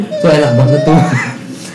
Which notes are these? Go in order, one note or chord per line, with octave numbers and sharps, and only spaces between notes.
D#5
D5
D5
D#5
F#5